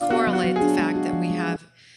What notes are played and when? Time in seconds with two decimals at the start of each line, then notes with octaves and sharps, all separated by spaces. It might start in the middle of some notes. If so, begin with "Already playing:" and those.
Already playing: D4 F4
0.10 B3 F#4
0.27 F#3
0.33 F#4
0.44 F#3
0.56 G#4
0.62 D4
0.79 G#3
0.96 F#4
1.13 F3
1.30 G#3